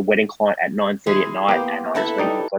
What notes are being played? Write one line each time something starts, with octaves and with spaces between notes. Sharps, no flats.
E3 G#3
A#3 B3 G4
E4 A4 B4
G3 D#4 D5